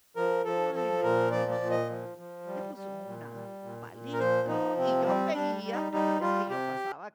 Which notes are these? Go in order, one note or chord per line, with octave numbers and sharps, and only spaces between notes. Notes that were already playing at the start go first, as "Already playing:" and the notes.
F3 A#4
F3 A4
F3 A4
A#2 A#4
F3 D5
D5
A#2
D#5
F3
F3
G3
G3
A#2
G3
A#2
A#2
A#4
F3 C5
F3 D#4
C3 C4
G3 C4
G3 D4
G3
D#4
G3 D#4
G3 F4
C3 G4